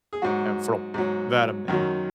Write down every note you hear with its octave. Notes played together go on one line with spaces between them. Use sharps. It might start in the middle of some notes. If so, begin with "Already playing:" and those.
G#4
G#2 F#3 F#4
G#2 F#3
F#2 D#3 F#3